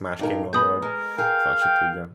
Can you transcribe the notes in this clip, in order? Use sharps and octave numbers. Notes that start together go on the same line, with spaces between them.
G2 D#4 A#4
G#3 B3 B5 D#6 G6
G#3 A#4
G#4 A#4 F5 G5
G5